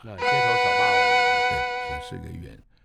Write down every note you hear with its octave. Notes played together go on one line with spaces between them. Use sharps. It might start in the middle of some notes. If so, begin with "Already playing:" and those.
B4 F#5